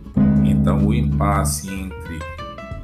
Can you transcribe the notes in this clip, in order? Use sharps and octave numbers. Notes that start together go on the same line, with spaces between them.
D2 G#3 C4